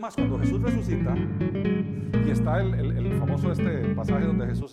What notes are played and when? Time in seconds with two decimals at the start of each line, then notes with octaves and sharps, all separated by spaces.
0.18 A#1 A2 B3 C#4
0.42 B3 C#4
0.67 A#3 C4
0.92 F3 G3
1.00 E3
1.09 F3
1.15 A1 G2 D3 E3 F#3
1.41 E3 F#3
1.55 G3
1.65 F#3 G#3
2.13 A#1 A#2 G#3 A#3
3.05 G3
3.11 G#1 F#2 C#3 F#3 G#3
3.27 F3 G3
3.43 F#3 G#3
3.59 G3 A3
3.84 G3 A3
4.08 A#1 A#2 F#3 G#3